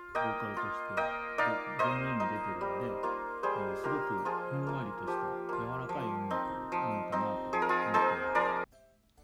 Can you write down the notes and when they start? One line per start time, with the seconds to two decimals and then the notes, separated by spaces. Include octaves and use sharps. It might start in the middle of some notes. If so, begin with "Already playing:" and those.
Already playing: F4
0.15 A#3 D#5 G5
0.57 F4
0.97 A#3 D#5 G5
1.38 D#4 D5 F5
1.79 A#3 C5 D#5
2.20 D#4
2.61 G3
3.03 A#3 F4
3.43 G3 G#4 C5
3.84 A#3 F4 G4 A#4
4.25 F3 F4 G#4
4.67 A#3 F4
5.07 F3 G4
5.49 A#3 F4
5.89 F3
6.30 C4 D#4
6.72 F3
7.12 C4 D#4
7.53 F3 G#4
7.62 A#4
7.69 F4 G#4
7.94 A#3 D#4 G#4 C5
8.35 F3 A#4 D5